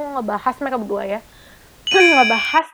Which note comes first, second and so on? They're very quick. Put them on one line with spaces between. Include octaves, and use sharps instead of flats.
F#7 D#7 G#6 D7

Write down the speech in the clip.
ngebahas mereka berdua ya, ngebahas